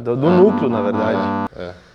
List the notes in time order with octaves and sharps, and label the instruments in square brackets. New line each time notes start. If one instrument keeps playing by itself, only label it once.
[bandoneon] G2 [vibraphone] A#3
[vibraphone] B3
[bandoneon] G2 [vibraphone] A#3
[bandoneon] G2
G2
G2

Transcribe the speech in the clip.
do, do é, núcleo, na verdade. É, é.